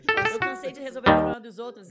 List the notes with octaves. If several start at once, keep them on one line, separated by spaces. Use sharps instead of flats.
A4
G4
A4
F#4
D#2 D#3 G3